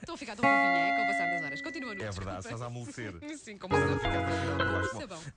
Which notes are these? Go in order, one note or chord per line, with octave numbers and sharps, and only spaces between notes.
C#4 F5 B6
F#2 C#3 D4 G#4 A#4 G#5
F#2 E4 B4 F5
C5 E6 F#6